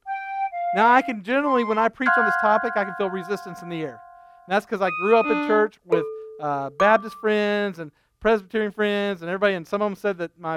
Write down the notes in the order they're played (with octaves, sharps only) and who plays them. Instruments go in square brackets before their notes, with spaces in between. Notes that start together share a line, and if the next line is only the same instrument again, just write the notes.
[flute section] G5
F5
C6
[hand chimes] F5 F#5 C6 F6 F#6 G#6
[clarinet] D#6
[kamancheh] D4
[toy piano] A4
D6